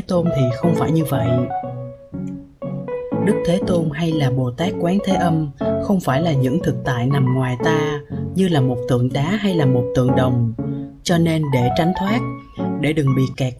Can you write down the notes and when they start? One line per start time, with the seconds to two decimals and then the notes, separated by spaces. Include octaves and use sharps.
0.14 E2 B2 A3 B4
0.26 E5
0.38 E5
0.51 C#5
0.63 A2 E3 A3 C#4 B4
0.76 A4
0.89 B4
1.01 C#5
1.13 F#2 E3 C#4 E5
1.26 E5
1.38 C#5
1.50 F#5
1.63 B2 B3 C#5
2.13 E2 C#3 F#3 C#4
2.62 C#3 F#3 B3 C#5
2.88 B4
3.12 A2 E3 A3 C#4 B4
3.22 A4
3.31 B4
3.61 A2 F#3 A3 C#4
4.12 C#3 A3 C#4 B4
4.61 A2 F#3 C#4 A4
4.74 A4
4.86 B4
4.99 C#5
5.11 F#2 F#3 C#4 F#5
5.61 F#2 C#3 A3 C#4 E5
6.10 E2 B2 B3 E5
6.23 C#5
6.35 B4
6.48 B4
6.61 B2 F#3 A3 C#5
6.85 B4
7.11 A2 F#3 A3 C#6
7.27 B5
7.43 B5
7.60 B2 A3 C#4 A4
8.10 F#2 C#3 A3
8.51 A4
8.60 B2 B3 B4
9.09 B2 A3 C#4
9.50 A4
9.59 A2 F#3 C#4 B4
10.08 F#2 F#3 A3 C#4
10.58 E2 C#3 A3 C#4
11.08 F#2 E3 A3
11.43 B5
11.52 A5
11.57 F#2 F#3 B3 F#5
11.71 E5
11.82 F#5
11.95 A5
12.07 B2 A3 C#4 C#6
12.57 A2 F#3 A3 C#4
13.07 C#3 F#3 A3 C#6